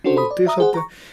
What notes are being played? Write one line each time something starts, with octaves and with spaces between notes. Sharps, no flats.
C#4 D4 F#4 A4 C5
A4 C5 B5 D#6
D5
E5 A#5 D#6
G#4 C5 F#5
A#5 C#6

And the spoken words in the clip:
Ρωτήσατε